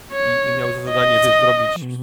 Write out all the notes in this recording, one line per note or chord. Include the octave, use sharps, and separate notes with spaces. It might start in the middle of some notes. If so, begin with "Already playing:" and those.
C#5
D#5